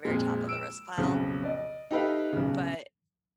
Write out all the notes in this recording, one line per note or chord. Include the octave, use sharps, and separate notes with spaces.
F2 A#2 G#3
E6 D7 E7
B1 F2 C#3 B3
D5 D#5
D#4 G4 A4 B4 E5 F5
B1 C#3